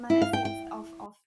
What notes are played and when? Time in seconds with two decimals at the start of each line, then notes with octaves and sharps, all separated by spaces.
0.10 E4
0.22 F5
0.33 G5
0.45 G5